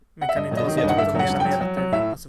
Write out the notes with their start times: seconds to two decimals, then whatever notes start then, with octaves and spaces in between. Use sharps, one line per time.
0.22 F#5
0.29 E5
0.36 G2 D#5
0.51 F#3
0.57 D#5
0.67 D#3
0.78 D#5
0.83 G2
0.89 F#5
0.98 G2 E5
1.15 F#3 F#5
1.30 G2
1.40 F#3 G5
1.61 F#3
1.77 F#3
1.92 A2 E5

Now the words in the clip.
Men kan det inte vara det- jag så att de menar med att det alltså,